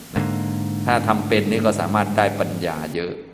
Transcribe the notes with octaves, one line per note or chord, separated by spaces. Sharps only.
G#2 D3 A#3